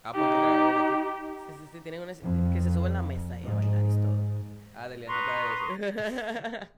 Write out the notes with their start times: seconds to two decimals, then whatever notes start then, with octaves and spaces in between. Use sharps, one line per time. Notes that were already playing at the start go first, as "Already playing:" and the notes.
0.15 D#4 G4
2.22 F2
3.42 G#2
5.09 B4 A#5 C6 C#6 D#6